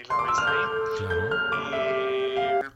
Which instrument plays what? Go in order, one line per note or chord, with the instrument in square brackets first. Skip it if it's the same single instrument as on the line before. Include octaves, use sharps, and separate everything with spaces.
[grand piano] C6
D6
E6
F6
[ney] A4 [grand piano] G6
[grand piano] G6
F6
D6
[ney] A4 [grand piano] E5
[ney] G4
[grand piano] F5